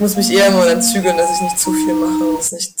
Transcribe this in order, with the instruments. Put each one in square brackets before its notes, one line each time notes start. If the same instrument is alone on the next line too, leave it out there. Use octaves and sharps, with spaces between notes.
[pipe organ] A#3
G#5
D#4